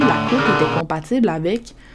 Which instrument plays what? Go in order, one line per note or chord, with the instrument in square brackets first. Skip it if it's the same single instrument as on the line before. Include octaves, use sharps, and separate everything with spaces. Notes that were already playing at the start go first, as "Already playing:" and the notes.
[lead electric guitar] A#2 [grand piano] D3
[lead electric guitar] A2
A#2
[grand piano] C#3
D3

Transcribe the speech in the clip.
la coupe était compatible avec